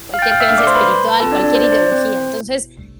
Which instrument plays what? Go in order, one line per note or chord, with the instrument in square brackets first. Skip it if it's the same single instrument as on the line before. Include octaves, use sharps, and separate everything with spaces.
[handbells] F5 F6
A6
G5 G6
F5 F6
E5 E6
A3 D4 A4 F5 F6
D5 D6
C5 C6
B4 B5
C4 F4 A4 A5
D4 D5
D4 D5
C5
D5
C5
C4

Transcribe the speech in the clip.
cualquier creencia espiritual, cualquier ideología. Entonces,